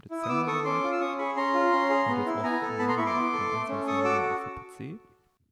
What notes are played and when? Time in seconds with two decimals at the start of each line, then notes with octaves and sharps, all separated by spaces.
0.11 E4
0.23 D#6
0.29 B3 D6 E6
0.47 A4 C#6 D#6
0.64 C#4 C6 D6
0.83 F4
0.92 E6
1.00 C#4 C#6 D#6
1.18 G#4 B5 C#6
1.37 C#4 A#5 C6
1.54 F4
1.73 C#4
1.90 G#4
2.08 B3
2.26 E4
2.43 B3 G#5 A#5
2.62 A4
2.79 B3 A5 B5
2.88 A#5 C6
2.97 E4 B5 C#6
3.06 C6 D6
3.15 B3
3.33 A4
3.51 A3
3.69 C#4
3.87 A4 C#6 D#6
4.04 F#4 D6 E6